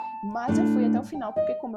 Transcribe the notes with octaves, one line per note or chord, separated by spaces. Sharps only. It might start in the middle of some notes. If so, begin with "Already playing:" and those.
Already playing: A5
A2 A3 D4
G5
D#5